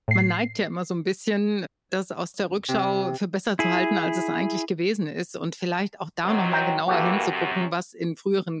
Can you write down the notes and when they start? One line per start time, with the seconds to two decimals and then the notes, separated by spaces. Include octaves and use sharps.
0.08 A2 C7
2.69 C3
3.59 E4 G#4
6.24 C3 D#3 F#3
6.53 G5 A#5
6.88 G2 E3 A#3 F#4 G4 A4
7.29 F#2 C3 F#3